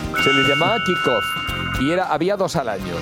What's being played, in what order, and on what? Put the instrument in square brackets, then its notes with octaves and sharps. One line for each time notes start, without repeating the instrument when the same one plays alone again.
[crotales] E6 F#6 C#7 F7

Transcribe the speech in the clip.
Se les llamaba kickoff. Y era, había dos al año.